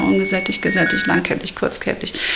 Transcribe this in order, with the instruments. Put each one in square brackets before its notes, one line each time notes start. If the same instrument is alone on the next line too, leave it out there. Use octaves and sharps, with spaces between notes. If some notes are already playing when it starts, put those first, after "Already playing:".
Already playing: [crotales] C#7
A#6
G#6
F#6
F#6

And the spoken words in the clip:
Ungesättigt, gesättigt, langkettig, kurzkettig